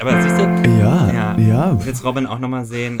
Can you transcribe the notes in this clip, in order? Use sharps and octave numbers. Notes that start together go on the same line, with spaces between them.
F3 A3 F4 C5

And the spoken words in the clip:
Aber siehst du, Ja, Ja. ja. ich will jetzt Robin auch nochmal sehen.